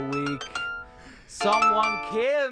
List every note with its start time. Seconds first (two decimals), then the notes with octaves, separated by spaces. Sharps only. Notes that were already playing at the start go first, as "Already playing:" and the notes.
Already playing: B3 E4 A4
0.12 E6
0.26 F6
0.41 G6
0.55 F6
1.40 D4 F4 A4 F6
1.52 D6
1.62 E6
1.83 D6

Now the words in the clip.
week. Someone kill